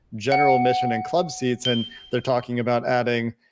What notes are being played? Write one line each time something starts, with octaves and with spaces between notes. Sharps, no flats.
F#5
G7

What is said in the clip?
general admission and club seats. And they're talking about adding